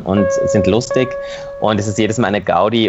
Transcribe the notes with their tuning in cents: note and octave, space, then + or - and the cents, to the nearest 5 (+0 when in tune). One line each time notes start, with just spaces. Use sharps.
C#5 -20
C#5 +15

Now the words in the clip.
und sind lustig. Und es ist jedes Mal eine Gaudi.